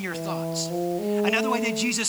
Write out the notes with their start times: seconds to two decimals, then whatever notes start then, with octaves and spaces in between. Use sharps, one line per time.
0.13 E3
0.70 F3
0.99 G#3
1.28 A3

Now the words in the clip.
your thoughts. Another way that Jesus